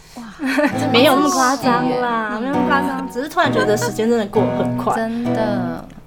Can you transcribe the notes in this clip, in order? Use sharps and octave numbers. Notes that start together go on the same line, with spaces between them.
A2 E3 A3 C4
D#3 F#3 B3
F#2 F#3 B3
E2 B2 A3 D#4 F#4
E2 B2 F#3
B2 G3 B3 E4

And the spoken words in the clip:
哇没有那么夸张啦，没有那么夸张，只是突然觉得时间真的过很快。真的，